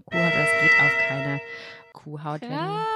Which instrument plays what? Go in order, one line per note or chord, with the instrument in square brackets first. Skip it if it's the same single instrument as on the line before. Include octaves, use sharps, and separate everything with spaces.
[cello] A#4 E5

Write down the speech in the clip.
Kuhhaut oder es geht auf keine Kuhhaut.